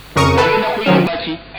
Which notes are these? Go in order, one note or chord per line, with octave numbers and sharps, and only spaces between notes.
F2 C#3 A#4 C#6 D#6
A4 B4
D#3 F3 F#3 C#4